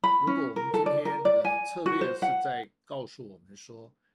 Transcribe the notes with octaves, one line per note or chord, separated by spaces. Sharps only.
B5
C#4
A#4
A4
D5
A#4
D5
G#5
F#4
C5
F#5